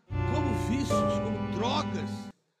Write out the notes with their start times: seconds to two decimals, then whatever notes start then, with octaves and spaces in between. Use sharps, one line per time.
0.10 F#1 B1 F#2 F#3 D4 F4
0.90 G#2 G3 G#3 B3 B4 D5